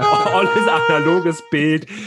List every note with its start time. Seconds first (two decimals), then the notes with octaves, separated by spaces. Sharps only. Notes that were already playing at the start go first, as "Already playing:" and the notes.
Already playing: G#4
0.25 A#4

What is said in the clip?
alles analoges Bild,